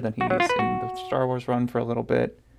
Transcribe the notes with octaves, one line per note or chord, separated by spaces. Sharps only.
F#4
F#3
F4
B4
F#4